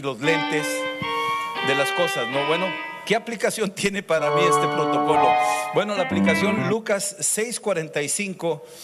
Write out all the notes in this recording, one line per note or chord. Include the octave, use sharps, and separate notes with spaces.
D4 G5
C5
A#4 C#6
G4
D#4 E4
D3 C#6 F#6
D#5 F#5 G#5 A5 C6
C4
G2
E4
G3
C3